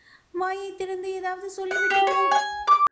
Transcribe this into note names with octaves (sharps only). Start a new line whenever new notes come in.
F#5
G4
C#5
G#5
D6